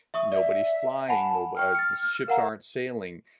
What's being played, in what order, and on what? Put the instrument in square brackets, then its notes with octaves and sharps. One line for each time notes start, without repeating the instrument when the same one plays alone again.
[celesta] E5 C#6 D#6
[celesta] D5 [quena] E5
[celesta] F#5 G#5 B5 [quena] A5
[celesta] G5 C#6 [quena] F6
[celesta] A6 C#7
[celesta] A#4 F#5 A#5 [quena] F5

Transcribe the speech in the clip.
Nobody's flying, nobody, uh, ships aren't sailing,